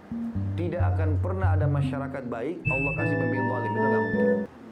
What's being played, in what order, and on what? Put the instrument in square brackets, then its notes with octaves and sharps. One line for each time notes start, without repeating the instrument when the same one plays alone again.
[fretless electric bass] A#3
G2
F#2
F#2
C#3
C4
[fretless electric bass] A1 B2 D#3 [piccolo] E7
[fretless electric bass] A2 D4 [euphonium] E3 [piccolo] A6
[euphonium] G3 [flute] A#5
[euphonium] A3 [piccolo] A6
[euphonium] F#2 [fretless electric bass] G#3 [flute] B4